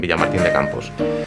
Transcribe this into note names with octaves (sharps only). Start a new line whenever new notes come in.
D3 G#3 D4 F4 D5
D#5
D#3 A#3 D4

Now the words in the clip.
Villamartín de Campos?